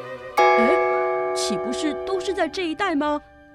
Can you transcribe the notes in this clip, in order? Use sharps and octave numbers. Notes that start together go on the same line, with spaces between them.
F#4 B4 E5 G#5 D6 C#7